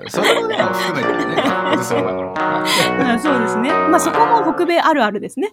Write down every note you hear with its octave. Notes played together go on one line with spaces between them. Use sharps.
A#1
A#2 F#3
A#1 D5
A#2 F#3
F#2
D#3 F#3
B1 F#4
B2 F#3
F#2 D#4
D3 F3